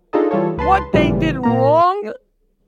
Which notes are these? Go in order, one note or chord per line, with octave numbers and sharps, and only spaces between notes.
D4 D#4 F4 G#4 A4 D#5
E3 G3 F4 A4 C#5
C#2 B4 A5 C6
A1 A#2 C#3 E3 F3 G3
A#2 A#3 A#5